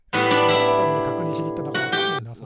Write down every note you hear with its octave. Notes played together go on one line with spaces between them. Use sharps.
A2 G3 B3 B4
D4 D5
E4 E5
F#4 F#5
G4 G5